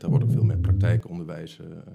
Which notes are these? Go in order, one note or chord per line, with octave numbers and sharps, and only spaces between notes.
C3
A#2
A#2
G#2
F2
G2
A#2